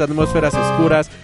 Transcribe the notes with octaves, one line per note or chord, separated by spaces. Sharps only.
A1 C5
C3 G3 G#4 C5 D5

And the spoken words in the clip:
atmósferas oscuras.